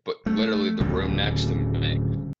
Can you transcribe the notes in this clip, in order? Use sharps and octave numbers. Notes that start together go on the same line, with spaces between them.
A3
D1 D2 C#3 G3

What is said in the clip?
But literally the room next to me,